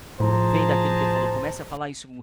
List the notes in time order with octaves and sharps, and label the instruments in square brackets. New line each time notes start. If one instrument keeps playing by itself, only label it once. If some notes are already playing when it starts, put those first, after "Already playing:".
[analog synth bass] A2 [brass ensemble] F3 [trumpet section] G#4 A5 A#5 [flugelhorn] C5